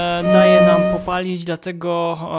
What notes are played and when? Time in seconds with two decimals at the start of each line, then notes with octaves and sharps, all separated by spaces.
0.24 F#3 D#5